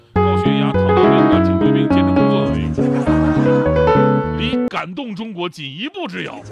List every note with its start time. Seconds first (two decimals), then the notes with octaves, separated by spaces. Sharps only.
0.16 F#2 G#4
0.45 C#3 G#3
0.74 F#2 B4
0.89 G#4
0.97 F#4
1.03 G#3 E4
1.07 C#3
1.18 D#4
1.32 F#2 E4
1.61 G#3 D#4
1.66 C#3
1.90 F#2 C#4
2.16 C#3 G#3 C#4
2.49 D#2
2.78 C#3 G#3 B3
3.07 D#2 D#4
3.26 D#4
3.36 C#3 G#3 B3
3.46 B4
3.66 D#2 C#5
3.76 B4
3.87 A4
3.95 C#3 G#3 B3 B4
4.24 D#2
4.53 B3